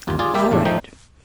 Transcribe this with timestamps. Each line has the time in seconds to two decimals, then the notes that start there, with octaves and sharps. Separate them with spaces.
0.07 G1 D#2 F4
0.19 F4 G#4 D5
0.34 A#3 G4 E5 G5
0.51 E2 A2 D4
0.65 F3 A3 D#4 G5